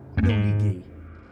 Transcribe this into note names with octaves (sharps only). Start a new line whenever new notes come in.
F2
F#2
G#2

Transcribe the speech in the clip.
não liguei.